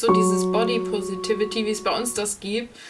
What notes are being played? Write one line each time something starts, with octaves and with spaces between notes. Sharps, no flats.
F#3 C#6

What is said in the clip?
so dieses Body Positivity, wie es bei uns das gibt,